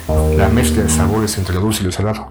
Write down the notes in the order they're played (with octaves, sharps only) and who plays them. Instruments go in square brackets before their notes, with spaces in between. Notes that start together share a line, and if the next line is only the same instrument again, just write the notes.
[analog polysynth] D#2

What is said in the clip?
la mezcla de sabores entre lo dulce y lo salado.